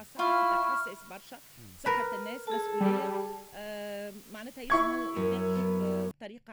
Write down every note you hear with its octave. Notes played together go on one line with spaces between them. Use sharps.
E4 F4 C#6 F6
A#4 B4
G#4 A4 A5
G3
E4 C#6 G#6
F#2
B3